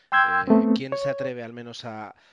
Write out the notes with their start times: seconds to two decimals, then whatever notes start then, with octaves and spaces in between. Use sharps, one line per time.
0.12 G5 C6 E6 G6 G#6
0.47 A3 B3 C4
0.92 C#5